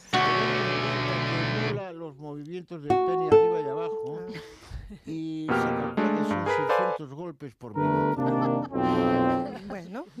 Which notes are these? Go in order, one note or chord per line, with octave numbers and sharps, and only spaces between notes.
B1 D3 A3 C#4 F#4
F#4
A4
F2 B2 A#3 G4 F6
G#3 A3 D4
G2
G#4 A#4 B4 B6
A4 B4 C5 D5 F5 G#5
D3 G3 A3 B3 A#4 B4
C3 D#3 A#3 D4
B1 F2 C4